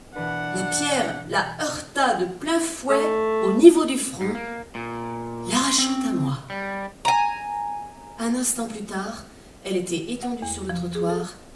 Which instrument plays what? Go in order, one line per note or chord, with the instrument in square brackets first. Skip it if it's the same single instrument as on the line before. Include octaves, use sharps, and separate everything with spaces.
[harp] B2 E3 B4 [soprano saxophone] D4 [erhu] F#5
[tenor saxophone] A3
[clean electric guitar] G#2
A#3
A#2
C6
C4
G3
[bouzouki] G#5 A#5
[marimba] F#5
E2
F3
G#4
A4